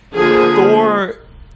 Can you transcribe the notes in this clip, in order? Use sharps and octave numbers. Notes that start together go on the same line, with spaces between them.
D3 F3 A#3 G#4